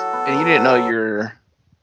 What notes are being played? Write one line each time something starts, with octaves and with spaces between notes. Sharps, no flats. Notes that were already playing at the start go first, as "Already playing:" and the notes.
Already playing: F#3 F#4 A4
B3
F#3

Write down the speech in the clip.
and you didn't know your